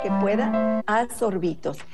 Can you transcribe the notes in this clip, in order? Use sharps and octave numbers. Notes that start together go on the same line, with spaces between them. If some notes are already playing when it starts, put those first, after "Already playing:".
Already playing: C5 D5 E5 G5
G3
A3
C5 E5